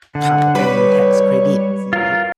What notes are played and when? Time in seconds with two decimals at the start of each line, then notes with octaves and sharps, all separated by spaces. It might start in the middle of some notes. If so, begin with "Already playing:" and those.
0.15 D3 F#5
0.55 G3 B4 C#5
1.93 F4 A#4